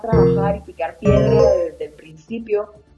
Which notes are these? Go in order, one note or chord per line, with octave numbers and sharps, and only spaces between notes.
D2 C3 F3 A#4
D2 C3 G3 D5
C5
A#4
C5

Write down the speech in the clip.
trabajar y picar piedra desde el principio,